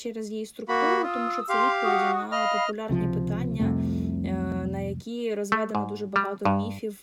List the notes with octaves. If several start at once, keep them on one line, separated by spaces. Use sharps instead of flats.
A#3 F#4 B5
F4 D#6 E6
G4 F5 C6
F#4 C#6 D#6
D#5 F5 B5 F6
C#2 C3 F3
C2 F2 C3 A3
A3
G#2
G3
G2